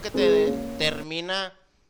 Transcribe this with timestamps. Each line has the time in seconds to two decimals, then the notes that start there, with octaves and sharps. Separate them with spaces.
0.14 G#3 C4
0.47 A#3 C#4